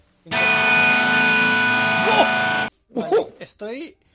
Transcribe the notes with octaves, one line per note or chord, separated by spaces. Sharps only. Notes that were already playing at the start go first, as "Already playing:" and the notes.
A3 B3